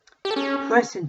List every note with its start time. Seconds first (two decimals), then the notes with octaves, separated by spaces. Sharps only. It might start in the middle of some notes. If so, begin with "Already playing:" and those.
0.25 G4
0.31 A4
0.36 C#4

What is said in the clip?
pressing